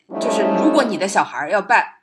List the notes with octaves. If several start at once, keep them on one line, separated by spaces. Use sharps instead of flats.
F3 G3 A3 C#4 D#4 E4